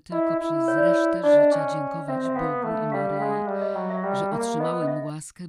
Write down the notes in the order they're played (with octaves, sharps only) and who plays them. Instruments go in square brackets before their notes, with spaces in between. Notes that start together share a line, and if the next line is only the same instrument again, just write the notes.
[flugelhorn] E4 [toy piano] D#5
[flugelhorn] E4
[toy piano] C#5
D5
C#5
[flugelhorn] D4 [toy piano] D5
[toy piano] D#5
[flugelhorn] C#4
[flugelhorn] C4 [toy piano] E5
[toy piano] E5
[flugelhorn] B3 [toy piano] F5
[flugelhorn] A3
[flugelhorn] G3 [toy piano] F5
[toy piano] F5
[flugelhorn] G#3
[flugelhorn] G3 [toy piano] E5
[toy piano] D#5
[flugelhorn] F#3
[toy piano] E5
[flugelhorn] G3 [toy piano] E5
[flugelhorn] A#3
[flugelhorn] B3 [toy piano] D#5
[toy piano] D#5
E5